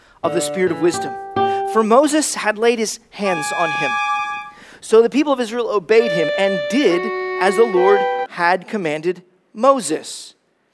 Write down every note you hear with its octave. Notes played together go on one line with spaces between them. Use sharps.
D3
E3
G4
G4
G#5 D6
D5
F#4
B4 G5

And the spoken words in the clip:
of the spirit of wisdom, for Moses had laid his hands on him. So the people of Israel obeyed him and did as the Lord had commanded Moses.